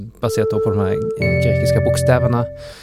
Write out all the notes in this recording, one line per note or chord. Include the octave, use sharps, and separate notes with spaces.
A4
F2 C3 D5 C#7